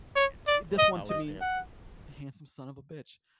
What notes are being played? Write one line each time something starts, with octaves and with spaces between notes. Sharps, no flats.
C#5
D5
D#5
D#5
F#5